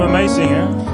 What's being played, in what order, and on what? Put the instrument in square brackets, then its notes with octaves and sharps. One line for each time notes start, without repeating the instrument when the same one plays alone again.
[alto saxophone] C#4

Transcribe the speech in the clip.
we meezingen?